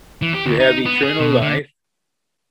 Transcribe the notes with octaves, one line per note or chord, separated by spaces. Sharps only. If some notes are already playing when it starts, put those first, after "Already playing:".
E3
G4
D2
D#4
B3
G#4
B2
D3